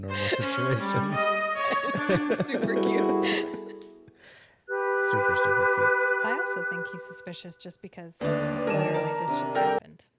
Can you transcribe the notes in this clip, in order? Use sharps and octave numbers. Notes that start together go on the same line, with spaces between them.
C5
C#4
G3
D#5
C#5
D4
G3 B3 E4 F#4 G#4 A4
G4 B4 F#6
D#2 D3 A3 B4 D5
D#3 A#4 G#5 A5 E7
B4 A#5 D6
C3 D4
G3 A4 A#4 D5 G5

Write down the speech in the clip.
normal situations. super super cute. super, super cute. I also think he's suspicious just because uh, literally this just happened.